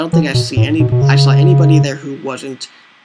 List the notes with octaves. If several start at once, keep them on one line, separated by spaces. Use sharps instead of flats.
E3
B2
A2
B2
B2
C#3